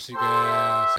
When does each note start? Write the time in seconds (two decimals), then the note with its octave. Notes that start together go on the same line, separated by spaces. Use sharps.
0.13 C4 G4 A4 C5
0.44 C5 E5